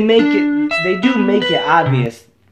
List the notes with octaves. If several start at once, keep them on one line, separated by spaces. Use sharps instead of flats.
D4
E5
B3
B4
C3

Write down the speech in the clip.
make it they do make it obvious